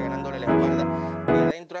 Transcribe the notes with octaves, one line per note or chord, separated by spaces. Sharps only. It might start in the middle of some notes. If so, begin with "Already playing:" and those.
Already playing: C#2 C#3 F#3
F#2 E3 B3 E4 G#4
E3 B3 E4 G#4